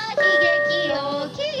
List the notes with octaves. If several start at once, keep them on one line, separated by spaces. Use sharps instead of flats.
D5 A#6